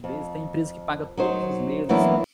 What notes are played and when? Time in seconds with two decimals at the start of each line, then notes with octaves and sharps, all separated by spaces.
0.04 F2
1.17 F#3 D#4 C5
1.89 E3 F#3 A#3 B3 D4 E4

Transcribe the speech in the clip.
vezes, tem empresa que paga todos os meses.